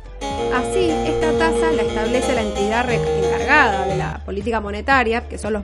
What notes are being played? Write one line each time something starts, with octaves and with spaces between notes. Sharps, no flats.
G#3 C#4
A#2
A#2
A#2
A#2 C4
A#2
A#2 C#4
G#3
A#2
G#3
A#2
G#3
F4
G#3 C4 D#4
G#3
G#3 C4
G#3
D#3 C#4
D#3
A#3 C#4
A#3
C3
C3
D#3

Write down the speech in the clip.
Así, esta tasa la establece la entidad encargada de la política monetaria, que son los